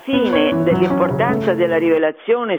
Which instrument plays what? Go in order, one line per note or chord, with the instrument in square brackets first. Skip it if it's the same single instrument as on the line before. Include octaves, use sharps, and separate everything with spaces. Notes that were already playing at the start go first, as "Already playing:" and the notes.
[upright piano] B3
C#5
E3
F#3
C#4
C#3
A3